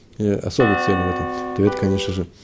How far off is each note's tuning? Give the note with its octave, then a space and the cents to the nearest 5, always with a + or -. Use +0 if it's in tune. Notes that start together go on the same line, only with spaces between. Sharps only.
C4 -35 F#4 -15 D5 +15
G4 +5 B4 +0